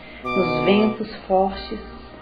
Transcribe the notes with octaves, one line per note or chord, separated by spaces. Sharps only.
B2 D6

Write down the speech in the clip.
nos ventos fortes.